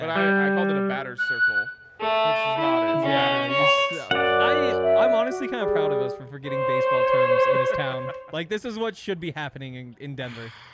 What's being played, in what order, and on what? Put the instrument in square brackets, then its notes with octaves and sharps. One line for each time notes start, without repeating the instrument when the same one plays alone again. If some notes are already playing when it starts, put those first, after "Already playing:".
[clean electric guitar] G3
[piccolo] F#6
[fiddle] A3
E4
C#4
C#5
[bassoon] F#2 [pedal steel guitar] D5 F#5
[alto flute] E5
F#4
[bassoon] G3 [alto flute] G#4
[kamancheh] C5 C#5